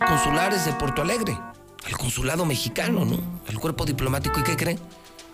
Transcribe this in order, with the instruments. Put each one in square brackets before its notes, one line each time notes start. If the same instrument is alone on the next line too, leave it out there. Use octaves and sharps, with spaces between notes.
[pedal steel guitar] A#3 F#4
[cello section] E4
F3
[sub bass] A#2
F2
[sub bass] C2 [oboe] A4
[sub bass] A#2